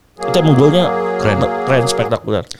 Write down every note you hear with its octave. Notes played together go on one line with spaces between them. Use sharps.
F#3 A#3 G#4